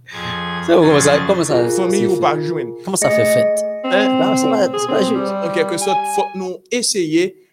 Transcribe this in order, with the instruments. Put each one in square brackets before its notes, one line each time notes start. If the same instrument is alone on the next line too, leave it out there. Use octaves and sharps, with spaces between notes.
[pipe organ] F2 G#4 G#6
F2 C#3 F#3 C#4 G#4 A6
[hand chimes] F4 G#4 A#4
A3 G#4 D#5 A#6 C#7
[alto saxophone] C4
G#4
C4
G3
G#5